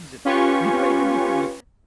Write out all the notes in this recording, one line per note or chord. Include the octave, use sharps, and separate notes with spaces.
C#4 F4 G4 B4 C#6